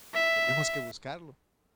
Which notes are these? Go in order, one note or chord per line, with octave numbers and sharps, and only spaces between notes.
E5